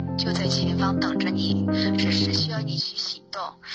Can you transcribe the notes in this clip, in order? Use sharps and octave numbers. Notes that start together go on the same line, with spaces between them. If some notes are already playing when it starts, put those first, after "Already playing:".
Already playing: F2 C3 F3
C4
F3
C3
F2
C4
D#4
G3
G2
G2
D#4
G3
G2
G2
D#3
C3